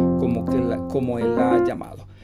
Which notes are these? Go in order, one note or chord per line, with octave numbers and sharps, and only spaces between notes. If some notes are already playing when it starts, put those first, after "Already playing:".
Already playing: F2 C3 F3 C4
C4
A#3
C4
F4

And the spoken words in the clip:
como, que como él la ha llamado.